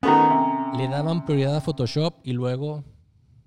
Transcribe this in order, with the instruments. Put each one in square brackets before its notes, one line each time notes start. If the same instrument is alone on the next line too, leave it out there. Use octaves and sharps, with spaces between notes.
[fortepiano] D#3 A3 B3 [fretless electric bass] C#4 [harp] G#5 A#5
[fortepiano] C3